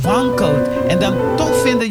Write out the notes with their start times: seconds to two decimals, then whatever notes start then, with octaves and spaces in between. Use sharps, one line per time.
0.04 B2 B4
0.28 B2 D5
0.41 C5
0.52 B2
0.76 B2 C5
1.00 B2
1.12 B4
1.19 A4
1.24 B2 G4
1.34 A4
1.46 B2 B4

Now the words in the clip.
wankelt en dan toch vinden